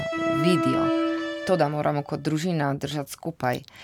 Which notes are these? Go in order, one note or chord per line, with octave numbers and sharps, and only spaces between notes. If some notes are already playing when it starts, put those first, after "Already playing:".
Already playing: E5
E4
D5
D5